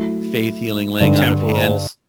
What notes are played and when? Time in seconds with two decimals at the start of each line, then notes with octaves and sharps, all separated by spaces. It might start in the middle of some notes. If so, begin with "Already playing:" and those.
Already playing: F#3 A3 E4
1.00 G2 D3 G3